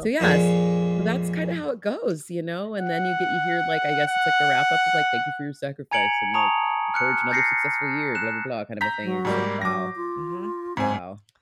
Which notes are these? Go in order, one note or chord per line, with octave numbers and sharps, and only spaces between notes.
F2 A#2 G#3
F#5
F#5
G#5 A#5 G#6 C#7 D7 F#7
A5 A#5 C#6 D#6
F6 F#6 C#7
G6 A6 A#6 C7 C#7
F#6 E7
A#5 G6 B6
F#3
G#2 G3 A#3
F#3 D6 A#6
F4
G#2 C4 G#5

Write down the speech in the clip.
So yes, so that's kind of how it goes, you know? And then you get, you hear like, I guess it's like the wrap up of like, thank you for your sacrifice and like the purge, another successful year, blah, blah, blah, kind of a thing. You're just like, wow. Mm-hmm. Wow.